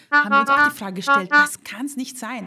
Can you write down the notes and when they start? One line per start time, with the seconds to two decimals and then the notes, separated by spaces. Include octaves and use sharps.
0.13 D4
0.32 C#4
0.48 C#4
0.57 D4
1.08 C#4
1.32 D4